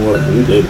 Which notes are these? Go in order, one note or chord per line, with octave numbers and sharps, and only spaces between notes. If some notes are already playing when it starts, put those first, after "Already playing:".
D3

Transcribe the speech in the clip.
once. We dated